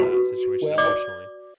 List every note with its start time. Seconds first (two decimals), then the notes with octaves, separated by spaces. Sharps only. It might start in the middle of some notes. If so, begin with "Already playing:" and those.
Already playing: F#4 B4
0.78 D5 D6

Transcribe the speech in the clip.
to that situation well, emotionally?